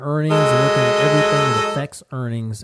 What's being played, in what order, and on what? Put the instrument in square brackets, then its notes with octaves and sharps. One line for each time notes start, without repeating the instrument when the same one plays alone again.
[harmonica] F#3 A4 D#5 [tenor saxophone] G#3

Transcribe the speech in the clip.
earnings and looking at everything that affects earnings.